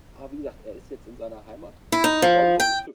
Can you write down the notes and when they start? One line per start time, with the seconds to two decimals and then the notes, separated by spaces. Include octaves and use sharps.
1.92 E4
2.04 D#4
2.22 F3
2.60 G5